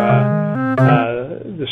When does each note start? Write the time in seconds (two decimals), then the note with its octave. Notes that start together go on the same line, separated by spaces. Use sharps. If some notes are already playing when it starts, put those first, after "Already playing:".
Already playing: G#3
0.09 C3
0.32 D#3
0.54 C3 C4
0.66 A#2
0.78 C3 C4
0.89 D3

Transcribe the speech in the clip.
uh, the